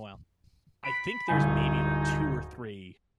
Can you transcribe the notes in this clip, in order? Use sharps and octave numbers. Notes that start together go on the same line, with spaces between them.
B5 D7
D1 G2 D#4 G#5